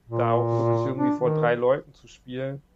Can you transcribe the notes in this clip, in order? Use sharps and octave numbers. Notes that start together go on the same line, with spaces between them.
A#2
D4
D#3